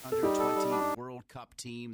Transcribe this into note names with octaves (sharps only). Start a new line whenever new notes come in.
A4
G3 D#4 G4
A4
G3
D4